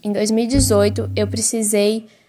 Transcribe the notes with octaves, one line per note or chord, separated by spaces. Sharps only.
G2 C4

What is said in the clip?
Em 2018, eu precisei